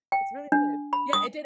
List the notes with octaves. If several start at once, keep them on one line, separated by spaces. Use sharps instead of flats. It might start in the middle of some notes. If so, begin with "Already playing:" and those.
G5
D4
B5
D#6